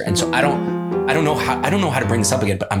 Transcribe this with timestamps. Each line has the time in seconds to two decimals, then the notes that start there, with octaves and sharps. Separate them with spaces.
0.07 F3
0.17 E2 E3
0.35 E3
0.42 F3
0.54 G#3
0.67 F3
0.91 E2 G3
1.28 E2
1.66 G2
2.02 G2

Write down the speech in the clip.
And so i don't i don't know how i don't know how to bring this up again but i'm